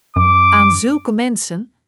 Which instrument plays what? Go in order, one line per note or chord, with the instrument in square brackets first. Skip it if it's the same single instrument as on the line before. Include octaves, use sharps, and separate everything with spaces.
[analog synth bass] F#2 [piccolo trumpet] D6